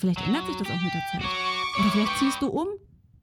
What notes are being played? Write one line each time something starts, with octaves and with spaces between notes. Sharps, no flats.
F#3
G4
F#4 C#5 C#6 D6
E4 C#5
B4 G5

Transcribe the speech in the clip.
vielleicht ändert sich das auch mit der Zeit. Oder vielleicht ziehst du um,